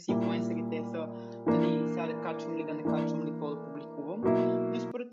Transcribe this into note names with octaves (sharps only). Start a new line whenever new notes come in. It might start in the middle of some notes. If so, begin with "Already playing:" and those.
A#2 G3 A#3 E4
E3 A#3 D4
E3 A#3 D4
B2 F#3 A#3 E4